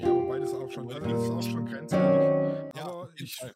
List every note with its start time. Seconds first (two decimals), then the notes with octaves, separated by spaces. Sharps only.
0.03 F4 G4
1.01 A#2 G3
1.91 D#3 F#3 C4 C#4 D5